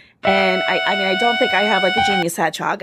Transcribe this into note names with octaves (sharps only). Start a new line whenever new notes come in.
E5 F#5
G5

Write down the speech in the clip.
And I, I mean, I don't think I have like a genius hedgehog.